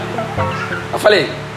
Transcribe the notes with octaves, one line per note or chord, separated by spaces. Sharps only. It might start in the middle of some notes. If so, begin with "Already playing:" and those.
A#3 E5
G2 C5 E5 A#5 C#6 E6
E6
F3 F6 F#6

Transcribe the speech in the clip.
Eu falei: